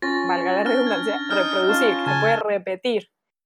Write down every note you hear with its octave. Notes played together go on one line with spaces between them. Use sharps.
C#4 F4 A6 A#6
D4 F6
G#6
D#4 F6 G6
C#4 D#4 F4 A5
C#3 G#5 A5 C6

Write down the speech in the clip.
valga la redundancia, reproducir, que se puede repetir.